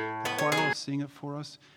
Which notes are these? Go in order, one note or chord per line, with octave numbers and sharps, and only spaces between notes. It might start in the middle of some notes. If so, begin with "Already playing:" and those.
Already playing: A2
B3 B4
C#5
G#4 B4
F#3